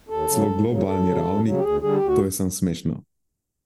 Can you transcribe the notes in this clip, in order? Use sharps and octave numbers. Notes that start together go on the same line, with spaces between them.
D#2 A4
C#3 F#3
D#2
C#3 F#3
F#2 A4
C#3 F#3
F#2
C#3 F#3
G4
D2 G#4
D3 G3 G#4
G4
D2
F#4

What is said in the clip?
celo globalni ravni, to je samo smešno.